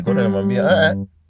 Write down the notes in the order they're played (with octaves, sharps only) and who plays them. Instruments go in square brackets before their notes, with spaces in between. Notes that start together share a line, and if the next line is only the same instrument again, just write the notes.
[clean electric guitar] G3
G2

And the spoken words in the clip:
God alimwambia, uh -uh,